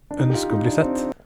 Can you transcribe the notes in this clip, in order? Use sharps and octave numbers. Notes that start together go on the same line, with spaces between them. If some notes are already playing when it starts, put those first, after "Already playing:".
D4
D#4
G4
F4
D#4
D4
C4